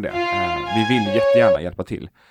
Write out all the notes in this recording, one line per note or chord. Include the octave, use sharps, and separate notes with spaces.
F4
G#5
C#5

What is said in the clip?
det. Eh, vi vill jättegärna hjälpa till